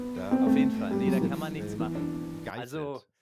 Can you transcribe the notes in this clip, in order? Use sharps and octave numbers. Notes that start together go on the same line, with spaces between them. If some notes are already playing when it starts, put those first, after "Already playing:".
Already playing: B3
C4
A3
G3
F#3
E3
E3
D4